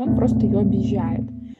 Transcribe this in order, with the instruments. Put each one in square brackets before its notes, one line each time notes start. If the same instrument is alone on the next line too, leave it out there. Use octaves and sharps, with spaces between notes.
[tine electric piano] D#2 A2 C3 A3 B3 C4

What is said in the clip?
он просто ее объезжает.